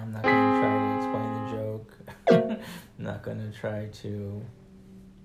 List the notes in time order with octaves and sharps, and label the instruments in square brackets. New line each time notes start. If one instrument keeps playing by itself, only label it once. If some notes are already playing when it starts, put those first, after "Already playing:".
[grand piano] C4 G#4 B6
[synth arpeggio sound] A3 A#3 F#4 A#4 C5 E5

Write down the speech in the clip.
I'm not gonna try to explain the joke. I'm not gonna try to